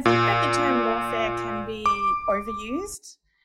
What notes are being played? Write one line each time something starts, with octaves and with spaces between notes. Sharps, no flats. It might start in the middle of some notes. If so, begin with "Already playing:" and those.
A#2
D6